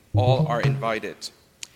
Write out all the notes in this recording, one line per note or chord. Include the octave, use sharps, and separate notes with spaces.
G#2
B2
D#3
C#3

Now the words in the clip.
All are invited.